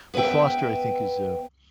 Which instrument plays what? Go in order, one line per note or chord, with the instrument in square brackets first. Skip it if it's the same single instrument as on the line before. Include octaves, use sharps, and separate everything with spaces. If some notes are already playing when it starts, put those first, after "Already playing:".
[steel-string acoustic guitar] B3 B4 C5 E5 G5